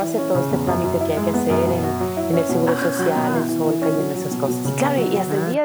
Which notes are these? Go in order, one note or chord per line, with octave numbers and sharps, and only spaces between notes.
E3
C#4
C#3
E2
F#2
F#2
E4
G#3
B3
F#2
B2
F#4
F#3
E4
C#4
B2
C#4
C#4
F#3
B2
E3
E3
E3
C#4
F#3
F#3
B2
B2
C#3
B3
F#3
F#3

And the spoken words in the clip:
a hacer todo este trámite que hay que hacer en, en el Seguro Social, Ajá. en Solca y en esas cosas. Y claro, y hasta Ah. el día